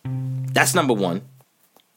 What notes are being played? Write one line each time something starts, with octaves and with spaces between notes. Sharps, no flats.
C3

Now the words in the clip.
That's number one.